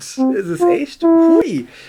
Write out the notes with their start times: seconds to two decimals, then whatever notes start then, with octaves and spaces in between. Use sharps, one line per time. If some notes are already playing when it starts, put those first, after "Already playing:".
0.18 C4
0.61 F4
1.03 E4